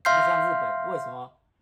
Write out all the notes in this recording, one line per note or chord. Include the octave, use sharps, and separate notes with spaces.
E5 F5 C6 F6 G6 C7